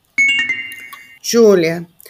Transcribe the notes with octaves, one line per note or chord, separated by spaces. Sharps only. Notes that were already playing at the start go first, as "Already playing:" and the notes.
C#7
F7
A#6
C7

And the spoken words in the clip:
Júlia,